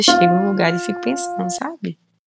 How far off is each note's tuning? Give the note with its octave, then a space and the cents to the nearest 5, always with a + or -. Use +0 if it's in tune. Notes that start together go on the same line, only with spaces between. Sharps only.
F4 +10